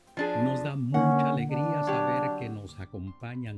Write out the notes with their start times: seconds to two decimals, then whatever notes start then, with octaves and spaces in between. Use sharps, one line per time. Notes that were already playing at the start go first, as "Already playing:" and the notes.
0.17 F3 D4 G#4
0.94 D3 A#3 C#4 F#5
1.52 D4
1.87 F#3 G4